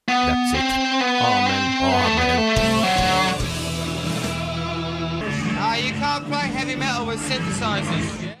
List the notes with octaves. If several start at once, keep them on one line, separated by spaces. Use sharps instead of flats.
B3
C4
B3
C4
B3
A3
B3
A3
F#3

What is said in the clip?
that's it. Amen. Amen. Uh, you can't play heavy metal with synthesizers.